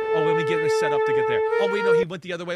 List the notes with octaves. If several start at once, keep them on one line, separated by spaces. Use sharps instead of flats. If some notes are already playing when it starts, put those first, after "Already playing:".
Already playing: A4
A#4
A#4